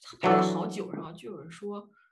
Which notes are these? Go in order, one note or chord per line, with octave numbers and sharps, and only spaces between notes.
E3 F#3 D4 F#4 A4 D5